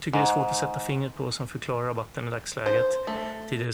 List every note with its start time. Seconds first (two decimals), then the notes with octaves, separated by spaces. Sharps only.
0.13 G#2
2.66 C5
3.07 A3